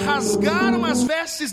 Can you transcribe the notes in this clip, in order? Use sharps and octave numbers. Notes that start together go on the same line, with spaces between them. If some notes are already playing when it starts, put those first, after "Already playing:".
Already playing: G3 A3
G#3
G3
G#3
A#3
B3